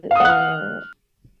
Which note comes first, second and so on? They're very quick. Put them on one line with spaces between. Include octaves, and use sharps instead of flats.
F5 D#6 F#5 F#6 F6